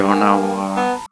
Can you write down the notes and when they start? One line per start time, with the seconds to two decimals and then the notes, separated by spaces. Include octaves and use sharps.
0.05 G5
0.11 A#3 F#5 G#5
0.43 G5 A5
0.70 A#5
0.77 B3 A5 B5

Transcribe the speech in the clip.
on our uh,